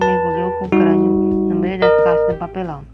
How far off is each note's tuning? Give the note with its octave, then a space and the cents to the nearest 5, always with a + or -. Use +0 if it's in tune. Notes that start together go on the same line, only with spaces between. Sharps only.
B4 -30 A5 +5
G3 +0 D#4 +40 F#4 +0
A#4 +0 D#5 -40